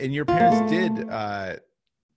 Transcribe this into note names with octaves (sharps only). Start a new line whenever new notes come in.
F4
A#3
A3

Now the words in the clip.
And your parents did uh